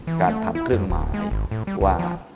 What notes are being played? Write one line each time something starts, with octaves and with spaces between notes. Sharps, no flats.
E3
A3
E4
F#2
D1
G#3
G#1
A2
G3
C2
F3